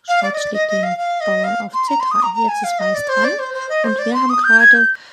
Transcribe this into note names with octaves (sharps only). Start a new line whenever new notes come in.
F5
D5
D#5
D5
D#5
D#5
F5
F5
D#5
F5
C6
A#5
C6
D#6
A#5
A#5
G#5
F5
D#5
D5
C5
D5
C5
C5
D#5
C5
D5
C6
D#6
G6
G#6
G6